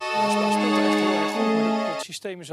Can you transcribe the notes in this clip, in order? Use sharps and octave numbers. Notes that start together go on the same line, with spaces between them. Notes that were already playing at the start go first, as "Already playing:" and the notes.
Already playing: F#4 A4 D#5 A5
G#3
D#4 G#4 C#5 F#5 A5
A3 C#4 G#4 D#5 A5